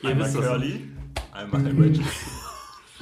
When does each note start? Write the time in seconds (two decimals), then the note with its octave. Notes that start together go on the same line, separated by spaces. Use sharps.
0.10 C#3
1.53 C#3
1.78 D#3